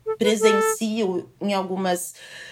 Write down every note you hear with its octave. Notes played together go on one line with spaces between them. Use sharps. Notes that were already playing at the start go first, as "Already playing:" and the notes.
A4
B4
A4